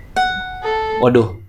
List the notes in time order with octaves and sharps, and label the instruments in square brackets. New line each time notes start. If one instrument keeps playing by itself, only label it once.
[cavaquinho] F#5
[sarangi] A4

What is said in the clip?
Waduh.